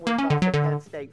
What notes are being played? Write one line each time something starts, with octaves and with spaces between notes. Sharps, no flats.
A#3
C#4
D3
F#3
D3